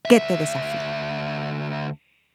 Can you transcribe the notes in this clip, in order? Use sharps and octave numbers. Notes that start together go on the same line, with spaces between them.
D2 E5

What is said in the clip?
¿qué te desafía?